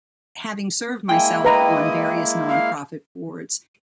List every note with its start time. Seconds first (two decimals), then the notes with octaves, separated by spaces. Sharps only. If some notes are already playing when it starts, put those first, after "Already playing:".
1.09 G#3 A#3 E4 G5 G#5
1.45 B4 D#5 A#5
2.49 F5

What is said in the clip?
having served myself on various nonprofit boards,